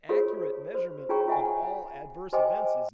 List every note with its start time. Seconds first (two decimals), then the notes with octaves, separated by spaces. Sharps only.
0.09 F4 G4 G#4 A#4 C5 C#5
0.75 C5
1.09 F4 G#4 C#5 G5 A#5 C#6
1.28 F4 E5 F#5 G#5
2.33 G4 C5 D#5 G5 G#5 D6